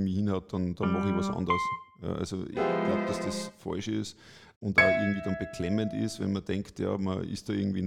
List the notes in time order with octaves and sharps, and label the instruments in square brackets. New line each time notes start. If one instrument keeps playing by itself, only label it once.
[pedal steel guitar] G3
C6
[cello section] F3 G#3 C5 [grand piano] B3 E4 F4 [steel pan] G4 G#4
[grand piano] E5 G#6 C#7